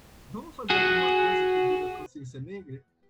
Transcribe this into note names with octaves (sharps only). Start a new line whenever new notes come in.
F#4 G#4